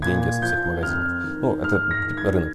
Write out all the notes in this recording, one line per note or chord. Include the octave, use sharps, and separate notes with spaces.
A#2 G#6
F3 G6
F2 F6
D#3
G#2 F6
A#6
D#3
G#6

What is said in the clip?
деньги со всех магазинов. Ну, это рынок